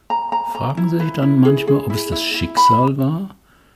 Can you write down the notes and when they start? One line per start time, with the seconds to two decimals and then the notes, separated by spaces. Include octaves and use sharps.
0.10 A#5
0.32 A#5
0.55 A#5
0.77 E4
1.00 B4
1.22 E4
1.45 G#4
1.67 G#4
1.90 E4
2.12 E4
2.34 E4
2.57 B5